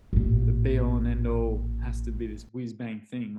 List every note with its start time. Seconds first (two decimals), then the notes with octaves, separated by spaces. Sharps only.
0.13 A1 A#2